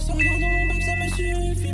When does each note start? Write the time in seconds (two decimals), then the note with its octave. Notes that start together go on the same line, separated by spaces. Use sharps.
0.20 B6 E7